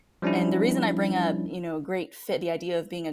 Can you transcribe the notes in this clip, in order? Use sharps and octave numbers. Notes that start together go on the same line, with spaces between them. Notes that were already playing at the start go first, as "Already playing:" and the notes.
F3 G3 C#4 D4 E4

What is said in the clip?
And the reason I bring up, you know, great fit, the idea of being a